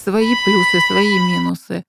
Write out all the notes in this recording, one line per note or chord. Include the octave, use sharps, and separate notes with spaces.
B5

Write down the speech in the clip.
свои плюсы, свои минусы.